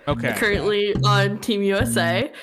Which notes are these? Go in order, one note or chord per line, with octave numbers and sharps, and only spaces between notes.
A#2
D3
C3
A#2